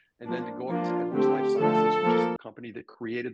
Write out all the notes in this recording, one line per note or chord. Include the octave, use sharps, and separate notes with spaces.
F3 A#3 D4
F3 A#3 D4 F4
D3 A3 C4 G4
D3 F3 A3 A4
F3 A#3